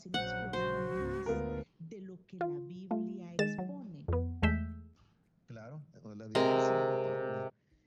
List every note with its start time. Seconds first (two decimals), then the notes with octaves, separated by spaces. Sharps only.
0.14 A#1 C#3 F#3 C5 F#5
0.53 F#4 C5
0.94 C#2 G#2 C#4
1.26 D2 G#3 B3 F4 A#4
2.41 F4
2.91 A3 F4
3.39 D#3 G#3 G#4 A6 E7
3.58 F#3
4.08 F2 B3
4.42 E2 G#3 A3 E6 G6 B6
6.35 C3 G#3 A#4